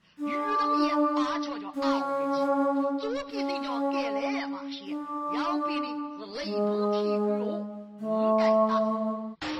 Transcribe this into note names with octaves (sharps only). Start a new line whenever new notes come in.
D4
C#4
C#4
D4
G#3
A3